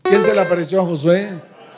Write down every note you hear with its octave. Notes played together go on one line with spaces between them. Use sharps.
F#4
A4
C5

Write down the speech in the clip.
¿Quién se le apareció a Josué?